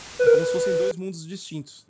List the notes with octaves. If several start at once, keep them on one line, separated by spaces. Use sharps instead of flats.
B4
A#4
B4